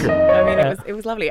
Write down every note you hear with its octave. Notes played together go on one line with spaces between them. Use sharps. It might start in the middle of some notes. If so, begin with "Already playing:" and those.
Already playing: F2 D#3 A#3
D#5
C#5
D#5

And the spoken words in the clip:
bunker. I mean, it Uh, was it was lovely.